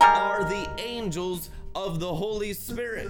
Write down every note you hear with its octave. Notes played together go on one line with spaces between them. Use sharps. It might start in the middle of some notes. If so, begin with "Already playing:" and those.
G3 G#3 A#4